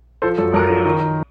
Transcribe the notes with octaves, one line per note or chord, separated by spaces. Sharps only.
F3 A4 C5
F#2 A4
F#2 A#4
F3
D#3 A#4
D#3